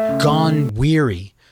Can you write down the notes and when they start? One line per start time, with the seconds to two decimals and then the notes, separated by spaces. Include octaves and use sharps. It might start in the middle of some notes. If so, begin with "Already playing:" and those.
Already playing: A3 E5
0.09 C#3
0.27 A3
0.44 C#3